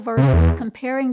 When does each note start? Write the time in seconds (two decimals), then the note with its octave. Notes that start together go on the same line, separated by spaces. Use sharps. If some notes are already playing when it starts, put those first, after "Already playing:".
0.17 C3
0.22 C#3
0.28 C3
0.33 E2